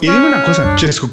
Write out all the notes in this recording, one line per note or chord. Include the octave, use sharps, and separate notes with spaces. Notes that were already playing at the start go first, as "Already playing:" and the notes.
C#4 C#5
C#2 F#2 G3 D4